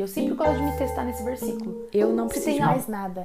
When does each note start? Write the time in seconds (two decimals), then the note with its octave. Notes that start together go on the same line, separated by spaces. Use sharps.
0.17 G3 A#3 C4 D4
0.44 D#2 A4 B4 G5 A5 C7
1.42 A3 A#4
2.01 E4 F4 G4 G#4 A#4 C#5
2.59 D3 E3